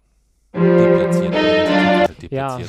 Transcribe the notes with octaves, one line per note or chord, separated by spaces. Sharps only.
F3 G3
D#4 A4
F#3 D4 F4